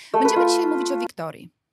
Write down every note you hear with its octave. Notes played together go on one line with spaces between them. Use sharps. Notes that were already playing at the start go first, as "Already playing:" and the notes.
A3
B4
F4